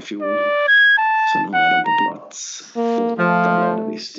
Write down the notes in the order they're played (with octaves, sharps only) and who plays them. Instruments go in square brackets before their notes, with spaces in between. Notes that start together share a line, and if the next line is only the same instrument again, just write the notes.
[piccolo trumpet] D5
G#6
A5
F#5
A#5
[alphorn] A#3
[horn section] F3 [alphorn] A3